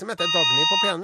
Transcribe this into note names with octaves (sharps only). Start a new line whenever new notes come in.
A#5 D#6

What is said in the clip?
som heter Dagny på P1,